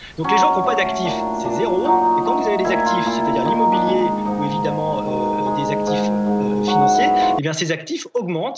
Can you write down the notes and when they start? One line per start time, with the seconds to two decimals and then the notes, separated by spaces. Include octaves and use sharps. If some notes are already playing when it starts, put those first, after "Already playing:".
0.24 F#3 C#4
0.64 A3 C#4
1.04 A#2 D4
1.45 A#2 D4
1.84 F#3 D#4
2.25 A3
2.65 A#2 E4
2.85 F4
3.06 A#2 E4
3.25 E4
3.45 D#3 D#4
3.72 D4
3.86 G#3
3.98 D#4
4.25 G#2 D#4
4.66 G#2
5.07 D#3
5.46 G#3
5.87 G#2
6.26 G#2
6.67 F#3 F#4
6.94 E4
7.07 B3
7.21 F4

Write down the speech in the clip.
Donc les gens qui n'ont pas d'actifs, c'est zéro. Et quand vous avez des actifs, c'est-à-dire l'immobilier ou évidemment euh, des actifs euh, financiers, eh bien ces actifs augmentent.